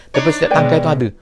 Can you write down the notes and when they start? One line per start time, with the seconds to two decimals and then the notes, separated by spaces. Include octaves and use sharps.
0.14 D4 D#4 C#5
0.51 B2 G#3 B4 D5 G5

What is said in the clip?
Tapi setiap tangkai tu ada